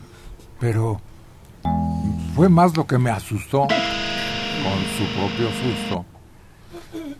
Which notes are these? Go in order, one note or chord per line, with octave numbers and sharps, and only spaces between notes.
E2 G#3
G#3 A#3 E4 E5 F5